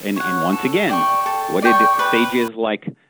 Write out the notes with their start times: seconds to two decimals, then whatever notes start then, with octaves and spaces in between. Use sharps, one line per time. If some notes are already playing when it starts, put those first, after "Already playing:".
0.16 C#5 F#5
0.53 A4
0.89 D5 G5 C#6
1.26 A4
1.62 D5 G5 C#6
1.99 B4